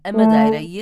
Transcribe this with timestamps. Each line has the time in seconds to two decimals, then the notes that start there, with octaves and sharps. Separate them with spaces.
0.14 A3